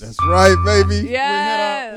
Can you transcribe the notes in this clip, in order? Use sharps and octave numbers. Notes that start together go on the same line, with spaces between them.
F2 D6